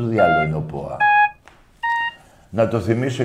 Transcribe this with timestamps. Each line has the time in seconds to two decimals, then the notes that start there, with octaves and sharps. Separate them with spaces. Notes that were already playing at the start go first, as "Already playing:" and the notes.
0.18 F5
1.00 G#5
1.83 A#5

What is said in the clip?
διάλογο είναι ο ΠΟΑ; Να του θυμίσω